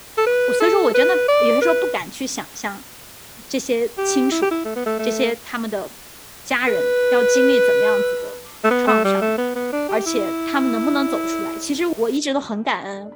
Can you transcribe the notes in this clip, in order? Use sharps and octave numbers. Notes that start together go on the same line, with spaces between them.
A4
B4
A4
B4
D5
B4
G4
E4
G4
E4
A3
B3
A3
A3
B4
A3
B3
A3
G3
A3
B3
B3
D4
G4
E4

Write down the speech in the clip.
我所以说，我真的有些时候不敢去想象，这些亲属、这些他们的家人要经历怎么样子的创伤，而且他们能不能走出来。其实我一直都很感恩。